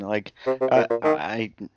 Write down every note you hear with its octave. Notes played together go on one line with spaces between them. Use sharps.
C3
C3
A#2
A#2
D#3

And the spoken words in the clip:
Like I I